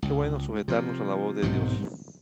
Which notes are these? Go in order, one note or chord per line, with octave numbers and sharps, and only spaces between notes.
C#2
C3 F3
B1 G#2 C3 D#3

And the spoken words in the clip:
qué bueno sujetarnos a la voz de Dios